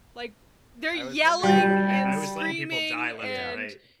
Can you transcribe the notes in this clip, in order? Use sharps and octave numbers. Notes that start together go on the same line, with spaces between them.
G3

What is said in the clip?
Like they're yelling Oh, man, and I was letting people screaming die left and and right.